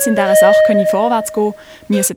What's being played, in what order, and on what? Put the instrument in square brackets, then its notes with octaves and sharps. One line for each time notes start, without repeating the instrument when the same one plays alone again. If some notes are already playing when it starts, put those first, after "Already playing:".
Already playing: [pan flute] C#5
D#5
C5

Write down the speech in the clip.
es in dieser Sache können vorwärts gehen müssen